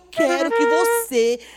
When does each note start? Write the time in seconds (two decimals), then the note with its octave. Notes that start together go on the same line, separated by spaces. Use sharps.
0.17 E5
0.28 F4
0.39 E4
0.50 A#4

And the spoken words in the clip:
quero que você